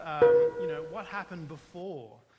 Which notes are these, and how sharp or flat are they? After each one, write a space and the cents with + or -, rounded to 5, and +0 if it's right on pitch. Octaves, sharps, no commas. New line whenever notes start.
B4 -45